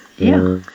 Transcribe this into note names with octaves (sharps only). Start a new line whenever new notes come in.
F#2